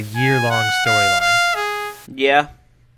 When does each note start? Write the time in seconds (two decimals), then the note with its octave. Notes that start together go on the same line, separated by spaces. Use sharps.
0.16 G#5
0.50 F#5
0.85 F5
1.20 F5
1.55 G#4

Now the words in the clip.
year long storyline Yeah.